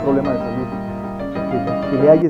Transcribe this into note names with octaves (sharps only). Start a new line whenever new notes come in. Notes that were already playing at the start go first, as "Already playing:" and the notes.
Already playing: A#2 E5
G3
A#2 D#5
G3
A#2
G3
A#2
G3
C#3 D5
E3 G3 D#5
C#3 F5
E3 G3 D#5
C#3 D5
D#5
E3 G3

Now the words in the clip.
problema de salud, que, le haya